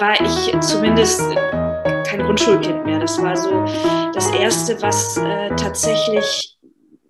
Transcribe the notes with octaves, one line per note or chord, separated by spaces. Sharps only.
E2 E4
F#4
D#3 E4
D#4
E2 E4
F#4
D#3 A#4
C#5
E2 D#5
D#3 C#5
E2 B4
E4
D#3
D#4
G#2 D#4
E4
E3 F#4
E4
G#2 D#4
D#4
E3 E4
G#2 F#4
G#4
F#4
E3
G#2 A#4
E3 A#4
E2 B4
D#3 D#5
C#5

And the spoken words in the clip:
war ich zumindest kein Grundschulkind mehr. Das war so das Erste, was äh, tatsächlich